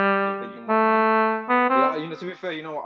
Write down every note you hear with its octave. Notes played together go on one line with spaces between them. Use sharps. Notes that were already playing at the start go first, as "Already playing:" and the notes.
Already playing: G3
A3
B3
C4